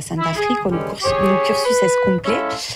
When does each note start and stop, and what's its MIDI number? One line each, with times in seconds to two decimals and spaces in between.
0.18 0.36 64
0.36 0.58 68
0.69 0.90 43
0.69 0.90 50
0.69 0.90 55
0.69 0.90 56
0.69 0.90 61
1.02 1.63 67
1.02 1.63 68
1.02 1.63 73
1.65 2.13 71
2.25 2.53 56
2.25 2.53 61
2.25 2.53 64
2.25 2.53 65
2.25 2.53 69
2.25 2.53 76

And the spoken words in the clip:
Sant'Afrique, le, cursus, le cursus est complet,